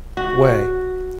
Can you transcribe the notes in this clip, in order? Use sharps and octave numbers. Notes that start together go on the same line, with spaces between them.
F#4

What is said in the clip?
way?